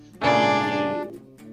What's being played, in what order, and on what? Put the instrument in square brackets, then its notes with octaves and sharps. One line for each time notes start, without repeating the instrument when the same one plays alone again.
[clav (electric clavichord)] A#2 C#3 A3 [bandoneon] D4 [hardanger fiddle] G#4 D5